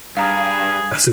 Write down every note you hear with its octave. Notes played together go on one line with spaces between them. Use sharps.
G2 G#4 F5 A#5 D#6